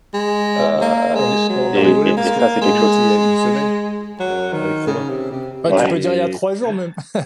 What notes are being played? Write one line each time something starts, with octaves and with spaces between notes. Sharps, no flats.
G#3
A#3
G#3
F#3
G#3
A#3
A#3
G#3
F#3
D#3
C#3
C3
C3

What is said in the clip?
Euh, on, est, on a rigolé parce et ça c'est quelque chose. Il y a une semaine euh, avec Romain tu peux dire il y a trois jours même.